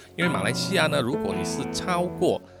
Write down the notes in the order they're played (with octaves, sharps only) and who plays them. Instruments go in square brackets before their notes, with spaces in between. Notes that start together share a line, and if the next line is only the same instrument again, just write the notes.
[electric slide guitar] B2 F3 C#4 [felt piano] B5 F6
[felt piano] A3
[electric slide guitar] E2 E3 B3